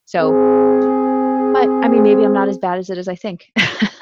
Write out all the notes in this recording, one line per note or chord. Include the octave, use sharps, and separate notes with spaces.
C4 G#4